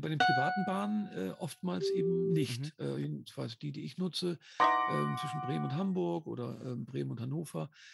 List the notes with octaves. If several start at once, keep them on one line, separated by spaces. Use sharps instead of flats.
F#5
G4
E3 D#4 E5 F#5 C6 D6 A#6